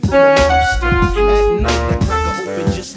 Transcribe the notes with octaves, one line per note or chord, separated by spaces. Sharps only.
C#4
F#5
F4
G#4
A#2
A4
G2